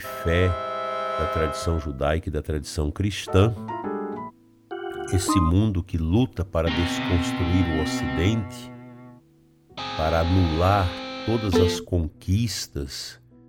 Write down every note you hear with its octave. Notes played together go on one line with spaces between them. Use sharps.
G3 G#3 C5 E5
F#4 A4 D#5 F#5
A2
E4 F4 A#5
G3 G#3 D4 F#4 G#4 A4
A#1 B5
F4 G4 F#5
D4 D#4 C6 D#6
B2 C4 A#5
C4 G#4
F3 B3 A4